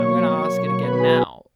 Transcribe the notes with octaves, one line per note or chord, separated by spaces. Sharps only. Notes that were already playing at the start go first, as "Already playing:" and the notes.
Already playing: B2 F#3 A#3 C#5 C#6
B2 F#3 B3 B4 B5
G#4 G#5